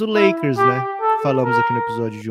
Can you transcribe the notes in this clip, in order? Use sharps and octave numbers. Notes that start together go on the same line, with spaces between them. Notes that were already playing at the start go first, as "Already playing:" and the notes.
E4
G4
A4
A#4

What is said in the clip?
o Lakers, né? Falamos aqui no episódio de